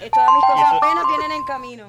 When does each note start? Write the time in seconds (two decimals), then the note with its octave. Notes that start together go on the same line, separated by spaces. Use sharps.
0.13 A5
0.28 C6
0.43 G5
0.58 A5
0.82 D6
1.04 C6